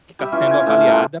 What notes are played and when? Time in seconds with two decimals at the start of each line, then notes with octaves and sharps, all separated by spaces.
0.19 G3 G4 E5
0.32 E3 C#4 F4
0.47 C#3 G#5
0.66 A2 A3 A5
0.87 G3 A#3 F4 A#5